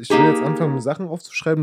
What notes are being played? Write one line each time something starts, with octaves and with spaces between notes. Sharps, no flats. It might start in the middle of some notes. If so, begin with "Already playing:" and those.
A#3 D#4 G4 G#4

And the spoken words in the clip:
Ich will jetzt anfangen, mir Sachen aufzuschreiben.